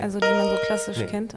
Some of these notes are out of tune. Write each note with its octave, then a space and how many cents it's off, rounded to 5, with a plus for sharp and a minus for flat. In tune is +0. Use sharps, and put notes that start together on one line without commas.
A#4 +0 D#5 -5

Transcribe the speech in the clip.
also die man so klassisch nee, kennt.